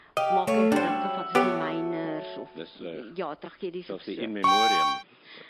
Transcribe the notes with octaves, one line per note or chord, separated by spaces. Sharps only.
G4 D#5 F5
A3 C#5 F5
F#3 G3 D4 C5
E5 F#5
F#3 A3 B3 G4
G5 C#6